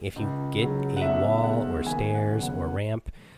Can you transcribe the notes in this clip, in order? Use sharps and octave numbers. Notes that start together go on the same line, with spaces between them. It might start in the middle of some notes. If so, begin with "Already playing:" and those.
C#2
C#3 F#3
F#5
B1 E5
B2 G#3 F#5
D#2 G#5
F#5
C#3 F#3 B3
F#5